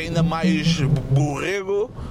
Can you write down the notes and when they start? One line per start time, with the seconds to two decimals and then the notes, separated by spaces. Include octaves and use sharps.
0.16 D#3
0.20 E3
0.43 F#3
0.65 E3
0.82 C#3
0.88 D#3
1.10 C#3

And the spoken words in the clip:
ainda mais borrego